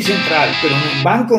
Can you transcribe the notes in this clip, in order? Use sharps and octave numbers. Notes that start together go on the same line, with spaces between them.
C4 D4
E4 G#4